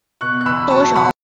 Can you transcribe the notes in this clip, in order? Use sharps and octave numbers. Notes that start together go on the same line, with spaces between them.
B2 C#6 F#6
F#6
E2 B5 E6
F#3 A5 C#6
C#6
B2 F#5 B5